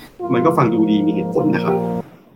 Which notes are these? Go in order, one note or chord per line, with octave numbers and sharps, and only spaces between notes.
G#2 F3 A#3 F4
A#2 F3 A#3 F4
G4